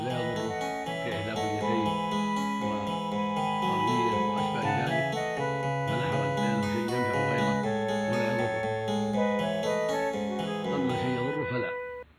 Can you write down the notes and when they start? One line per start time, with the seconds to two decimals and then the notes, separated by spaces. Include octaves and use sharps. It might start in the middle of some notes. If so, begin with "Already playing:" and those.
Already playing: D#3
0.10 E3 B4 D#5
0.36 A3
0.48 D#5 F#5
0.61 C#4
0.86 E3 C#5 E5
1.11 E3 C#5 E5
1.32 G#5
1.36 A3 D#5 F#5
1.61 G#2 G#5 B5
1.86 E3
2.12 G#3
2.37 C#4
2.62 G#2
2.87 E3
3.11 G#2 G#5 B5
3.37 D#3
3.62 F#3
3.88 A3
4.12 G#2
4.38 D#3
4.62 C#3 F#5 A5
4.87 E3 E5 G#5
5.12 A3 D#5 F#5
5.37 C#3 B4
5.63 C#3
5.88 E3
6.12 C#3
6.37 G#3
6.63 D#4
6.88 F#4 B4 D#5
7.14 C#3
7.38 G#3
7.63 A2 A4 C#5
7.89 G#3
8.13 D#4
8.39 A2
8.63 A2
8.88 G#3
9.14 G#2 B4 D#5
9.39 E3 C#5 E5
9.63 A3 B4 D#5
9.88 C#4 A4 C#5
10.14 G#2
10.27 F#4
10.39 E3
10.45 G#4
10.64 F#2 B4
10.90 D#3